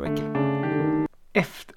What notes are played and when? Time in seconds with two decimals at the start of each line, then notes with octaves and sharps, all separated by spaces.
0.06 D3 A3
0.35 C#3 D4
0.63 D#3 G4
0.71 D3
0.79 D#3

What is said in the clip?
veckor. Efter,